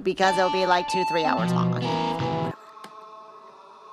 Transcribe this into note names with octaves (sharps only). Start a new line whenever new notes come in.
D5 A5
A5
C4
B2 F3
E3 B3 A#4
A2 C3 E3